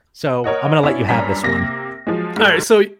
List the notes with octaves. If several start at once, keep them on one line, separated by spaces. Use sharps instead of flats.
A#4 C#5 D#5 F#5
B3 C#4 D4 E4
G2 A#2 C#4 A#5 B6
C3 A#3 A#6
F3 F#3 G#3
G#2 A4